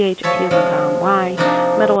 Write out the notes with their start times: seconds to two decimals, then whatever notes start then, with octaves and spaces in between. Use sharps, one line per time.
0.23 F3 C#5 E5 A5
0.51 C3 F3 G#3 C#4
1.37 C3 F3 A#3 C4 D4 D#4